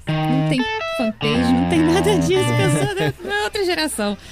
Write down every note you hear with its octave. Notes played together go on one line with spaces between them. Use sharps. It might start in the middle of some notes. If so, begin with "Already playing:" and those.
D#3
A4
E5
D3
F2
E2
D4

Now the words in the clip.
não tem fanpage, não tem nada disso, que eu sou da da outra geração.